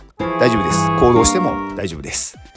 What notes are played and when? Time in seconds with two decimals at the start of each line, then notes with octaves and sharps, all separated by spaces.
0.20 E3 F3 E4 G#4 F5 C#6
0.69 G2 E3 B4
1.16 G2 A#3 A#4 F5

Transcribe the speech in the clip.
大丈夫です。行動しても大丈夫です。